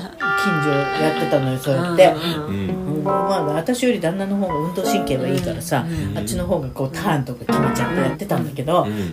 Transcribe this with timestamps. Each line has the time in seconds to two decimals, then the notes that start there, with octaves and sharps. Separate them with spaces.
0.20 G4 D6 F6 A6
2.69 F#3
3.06 G3 C4
4.50 B5
4.83 A3 C#4 F5
7.49 D2 F#3 G#3 A#3 D#4
7.63 C2 A4
7.80 A#4 G#5
7.97 F#3 C4 D5 E5 G#5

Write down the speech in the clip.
近所やってたのよそうやって。うんまあ私より旦那の方が運動神経はいいからさうん。あっちの方がこうターンとか決めちゃってやってたんだけどうん。